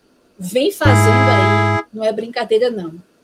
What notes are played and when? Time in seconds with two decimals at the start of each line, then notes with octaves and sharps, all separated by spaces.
0.85 G#2 E4 G#4